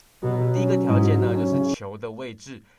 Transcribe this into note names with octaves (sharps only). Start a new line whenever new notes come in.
B2 F#3
F#3
C#4
F#3
G#2 E4
F#3
F#3
C#4
C#3